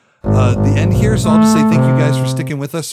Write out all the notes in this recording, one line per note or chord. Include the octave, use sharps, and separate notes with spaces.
G#1
G#1
B1
A3
C3